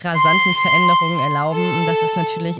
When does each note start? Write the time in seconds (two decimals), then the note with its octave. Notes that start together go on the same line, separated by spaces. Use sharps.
0.17 C6
1.53 A4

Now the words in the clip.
rasanten Veränderungen erlauben. Und das ist natürlich